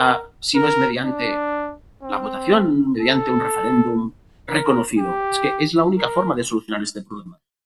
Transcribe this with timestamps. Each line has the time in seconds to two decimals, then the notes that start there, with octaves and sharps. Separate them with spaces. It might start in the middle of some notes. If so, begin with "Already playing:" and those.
Already playing: A#4
0.55 A#4
1.05 D4
2.03 C4
3.02 A4
4.49 A#4
4.99 G4
5.98 A#4